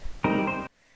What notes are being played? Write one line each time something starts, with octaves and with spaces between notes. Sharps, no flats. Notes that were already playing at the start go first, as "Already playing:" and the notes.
G3 C4 D#4 A#4
C5